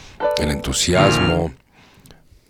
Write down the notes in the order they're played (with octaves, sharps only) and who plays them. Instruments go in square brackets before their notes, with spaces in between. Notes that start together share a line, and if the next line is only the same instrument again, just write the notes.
[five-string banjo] A4 B4 D5
[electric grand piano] A#1 A#2 C7 [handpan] D3 D#3 D4 [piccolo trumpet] F6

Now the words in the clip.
el entusiasmo.